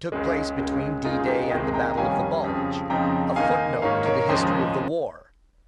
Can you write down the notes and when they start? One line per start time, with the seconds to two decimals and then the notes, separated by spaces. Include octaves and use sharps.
0.12 C#2 C#3 G#3
0.59 C#2 C#3 G#3
1.04 C#3 G#3 D#4 F4 G#4
1.28 G4 A#4
1.50 C#2 C3 D#3 G#3 D#5 G5
1.74 G5 A#5
1.97 F2 D#3 G3 C#4 F5 G#5
2.44 F2 C#3 F3
2.90 F2 C#3 F3 C4 D#4 G5 A#5
3.36 D#2 D#3 A#3 D#4 F5 G#5
3.82 G#2 D#3 A#3 C#5 F5
4.06 A#4 C#5
4.29 D#2 C#3 F3 G#3 C5 D#5